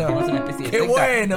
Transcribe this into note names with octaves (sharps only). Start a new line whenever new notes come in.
E4
F4
C#4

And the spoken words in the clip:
transformas en una especie de ¡Qué secta bueno!